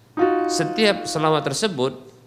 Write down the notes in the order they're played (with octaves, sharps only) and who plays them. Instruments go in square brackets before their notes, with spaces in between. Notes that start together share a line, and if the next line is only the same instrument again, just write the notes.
[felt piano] D#4 F4 F#4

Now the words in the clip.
setiap selawat tersebut